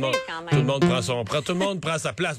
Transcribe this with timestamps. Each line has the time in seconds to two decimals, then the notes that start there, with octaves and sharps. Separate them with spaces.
0.13 C5
0.52 D3
0.82 F3